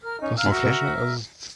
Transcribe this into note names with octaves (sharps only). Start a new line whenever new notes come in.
A#4 F6
C#4 D#4
F5 A#5 E6 F6
F#4 A#4 E5